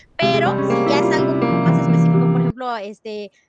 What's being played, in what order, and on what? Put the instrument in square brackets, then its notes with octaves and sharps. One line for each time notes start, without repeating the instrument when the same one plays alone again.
[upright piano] C3 [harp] G#3
[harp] G#3
[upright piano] G3 [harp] C4
[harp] C#4
[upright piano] A#3 [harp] C#4
[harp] E4
[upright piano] G3
[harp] F4
[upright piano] C3 [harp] E4
[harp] E4
[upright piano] A#3
[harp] F3
[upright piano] C3 [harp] E3
[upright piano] A#3
C3